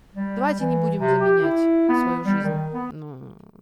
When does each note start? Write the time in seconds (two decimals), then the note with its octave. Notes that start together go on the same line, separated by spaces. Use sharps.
0.14 G3
0.59 E3
1.00 C3
1.21 G4
1.42 E4
1.89 B3
2.26 G3
2.44 D#3
2.73 B3